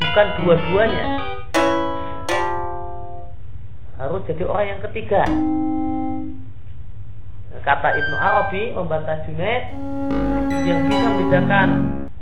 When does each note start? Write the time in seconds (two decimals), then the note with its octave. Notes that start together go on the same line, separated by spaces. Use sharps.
0.02 B4 F5
0.39 D#3 E3 F#3
0.58 D4 A4 A#4
0.86 B3 E4
1.04 C#4
1.18 G4 B4 G5 D#6
1.54 E3 C#4 E4
2.29 F3 G3
5.26 C4 D#4
7.91 G6
8.24 G5
9.73 C#4
10.10 G#1
10.50 E2 B6
10.91 G4 C#5 B5
11.31 C#3 F#3 A#3
11.62 C#2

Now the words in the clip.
bukan dua-duanya harus jadi orang yang ketiga. Kata Ibnu Arabi membantah Junaid yang bisa membedakan